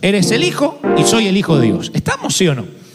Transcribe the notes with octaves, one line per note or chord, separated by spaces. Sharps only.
D3 F3 A#3
G3 A#3 D4 F4
E3 A3 D4 F4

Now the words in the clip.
Eres el hijo y soy el hijo de Dios. ¿Estamos sí o no?